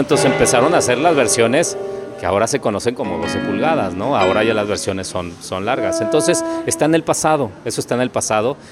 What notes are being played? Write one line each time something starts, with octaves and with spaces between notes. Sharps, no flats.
A2 C3 D#3 G4 G#4 D5
A2 C#3
G1 C#4 D#5
E1 F4 F#4 C#5 F6
E4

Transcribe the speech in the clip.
Entonces empezaron a hacer las versiones que ahora se conocen como 12 pulgadas, ¿no? Ahora ya las versiones son, son largas. Entonces está en el pasado, eso está en el pasado